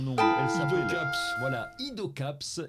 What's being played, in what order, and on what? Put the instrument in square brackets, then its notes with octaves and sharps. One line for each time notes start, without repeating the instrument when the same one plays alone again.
[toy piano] E4 A4 [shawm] F5 [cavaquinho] G5 A5 B5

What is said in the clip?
nom, elle s'appelle... Idocaps. Voilà, Idocaps.